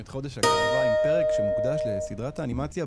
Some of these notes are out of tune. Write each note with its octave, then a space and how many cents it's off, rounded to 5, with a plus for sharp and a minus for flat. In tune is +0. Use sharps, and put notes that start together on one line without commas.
A#4 +0 D#5 -10